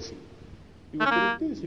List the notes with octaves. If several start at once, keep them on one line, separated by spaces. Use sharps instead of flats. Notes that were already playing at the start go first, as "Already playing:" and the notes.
A3
C#4
A#3